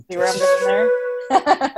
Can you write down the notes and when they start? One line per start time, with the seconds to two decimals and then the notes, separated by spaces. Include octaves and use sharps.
0.18 B4
0.39 C#5
0.60 B4